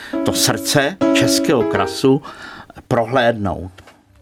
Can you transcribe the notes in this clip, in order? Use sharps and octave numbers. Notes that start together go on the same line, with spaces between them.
C#4 E4
C#4 E4
E4 G#4
G4 A#4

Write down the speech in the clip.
to srdce českého krasu prohlédnout.